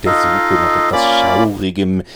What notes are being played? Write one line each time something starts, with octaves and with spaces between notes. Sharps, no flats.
D#4 F4 A4 D#5 F5
A#3 C#4 F4 D5 B5 D6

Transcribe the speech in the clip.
der Suche nach etwas Schaurigem,